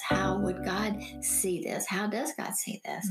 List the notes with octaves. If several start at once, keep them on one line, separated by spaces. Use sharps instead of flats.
C#2 B3 D4 D5 F#5 F#6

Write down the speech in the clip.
How would God see this? How does God see this?